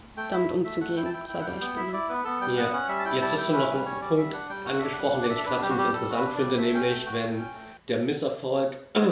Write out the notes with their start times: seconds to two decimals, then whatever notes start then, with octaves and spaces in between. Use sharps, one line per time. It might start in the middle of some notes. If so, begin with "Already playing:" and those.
0.17 A3 G5
0.33 E4 E5
0.49 A3
0.64 A3 E5
0.80 A3 F#5
0.97 E4 G5
1.05 A5
1.13 E4 G5
1.29 E4 G5
1.41 F#5
1.44 G3 G5
1.60 B3 G5
1.76 E4 E5
1.93 E4 D5
2.09 B3 B4
2.24 B3 A4
2.41 G3 G5
2.57 B3 F#5
2.73 C#4 F#5
2.89 G3 E5
2.99 A5
3.05 E4 G5
3.22 G3 A5
3.38 E4 G5
3.53 C#4 B4
3.69 G3 B4
3.85 C#4 C#5
4.02 G3 D5
4.17 G3 E5
4.33 D4 F#5
4.49 G3 G5
4.66 F#4 F#5
4.79 D4 E5
4.93 F#5
4.98 G3
5.13 D4
5.23 D5
5.29 D4 E5
5.38 A4
5.46 D4 B4
5.62 G3 G4
5.70 F#4
5.78 G3 G4
5.94 G3 A4
6.10 F#4
6.16 B4
6.26 D4
6.36 D5
6.41 G3
6.58 A3 E5
6.74 C#4 G5
6.90 A3 G5
7.06 F#4 G5
7.22 A3
7.38 C#4
7.54 A3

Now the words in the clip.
damit umzugehen, zwei Beispiele. Ja, jetzt hast du noch einen Punkt angesprochen, den ich gerade ziemlich interessant finde, nämlich wenn der Misserfolg